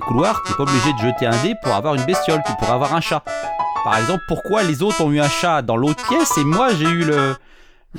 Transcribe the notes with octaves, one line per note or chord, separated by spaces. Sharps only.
A5 C#6
B5 D6
G#3
C#6 E6
F#3
C#6 E6
F#3 C#6 E6
G#5 B5
E5 G#5
E5
G#3 E5
A3 D5
B3 E5
A3 D5 F#5
F#3 E5 G#5
G#3 F#5 A5
F#3 E5 G#5
G#3
A3
D4 E5
E5 G#5
G#5 B5
A5 C#6
E4 E6 G#6
D4
E4
E4
E4
B3
A3
B5 D6
C#4
B5 D6
B3
B3 C#6 E6
D4
E4 E6 G#6
D4
B3
C#4 E6 G#6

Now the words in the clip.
couloir, t'es pas obligé de jeter un dé pour avoir une bestiole, tu pourrais avoir un chat. Par exemple, pourquoi les autres ont eu un chat dans l'autre pièce et moi j'ai eu le,